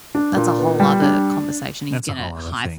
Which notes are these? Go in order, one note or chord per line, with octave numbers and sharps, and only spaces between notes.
D4
A#2
B3
G3
D4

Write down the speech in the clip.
that's a whole other conversation. Are you That's a going to whole other thing.